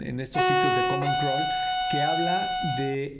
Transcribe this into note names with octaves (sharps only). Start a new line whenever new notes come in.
F#4
F#5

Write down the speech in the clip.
en estos sitios de Common Crawl que habla de